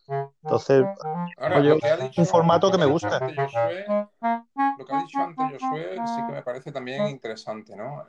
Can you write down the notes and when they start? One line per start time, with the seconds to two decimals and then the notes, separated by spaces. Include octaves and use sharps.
0.10 C#3
0.45 D#3
0.79 G3
1.04 D#3
1.14 F3
1.48 G#2
1.65 A#2
1.83 A#2
2.00 C3
2.17 A#2
2.34 A#2
2.51 G#2
2.68 A#2
2.86 G#2
3.03 G#2
3.21 C3
3.38 C#3
3.55 A#2
3.88 G#3
4.23 A#3
4.58 C#4
4.92 C#4
5.15 C#4
5.38 C4
5.62 C4
5.96 A#3
6.98 G#3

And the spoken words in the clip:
Entonces, Ahora, oye, lo que ha dicho, un formato que, que me gusta. Josué, lo que ha dicho antes Josué sí que me parece también interesante, ¿no?